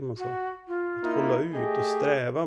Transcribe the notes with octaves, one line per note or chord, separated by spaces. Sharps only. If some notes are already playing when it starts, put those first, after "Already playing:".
F#4
F4
A#3 D#4 E4
A3 G4 G#4 D#5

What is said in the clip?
man så? Att hålla ut och sträva